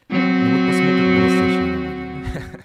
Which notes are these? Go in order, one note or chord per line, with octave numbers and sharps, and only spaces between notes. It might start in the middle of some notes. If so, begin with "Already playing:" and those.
F#3 C4 F#4